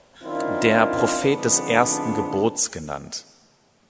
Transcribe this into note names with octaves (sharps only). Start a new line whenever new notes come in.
F#2 D#3 C4 D4 E4 F4
G#2 D3 F3 B3 C4 D4